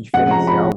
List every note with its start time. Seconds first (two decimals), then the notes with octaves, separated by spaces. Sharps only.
0.14 F1 F2 C#3 F3 G#3 F#5
0.31 A#5
0.47 B5